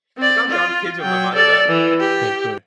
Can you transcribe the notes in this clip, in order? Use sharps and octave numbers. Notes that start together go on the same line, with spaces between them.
C4 D5
F4
F#3 G5
A4 D5
E3
G4